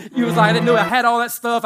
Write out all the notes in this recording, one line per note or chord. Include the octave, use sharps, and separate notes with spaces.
E3 F3
E5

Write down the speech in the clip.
You was like, I didn't know I had all that stuff.